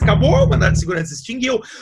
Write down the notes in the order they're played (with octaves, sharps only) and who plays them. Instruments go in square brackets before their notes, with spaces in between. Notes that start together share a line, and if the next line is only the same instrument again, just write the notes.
[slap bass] A#1 D#2 D#3